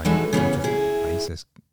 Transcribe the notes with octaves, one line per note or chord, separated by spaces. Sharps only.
E3 G#3 A3 D#4 E4 F#4
C#3 E3 B3 C#4
E4 G#4